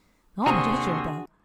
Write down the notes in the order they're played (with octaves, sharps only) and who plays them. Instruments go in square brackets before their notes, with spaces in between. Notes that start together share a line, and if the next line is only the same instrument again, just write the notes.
[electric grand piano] D#2 C3 D#7 [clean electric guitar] D4 F#4 G#4 [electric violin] C6 C#6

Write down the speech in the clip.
然后我就觉得，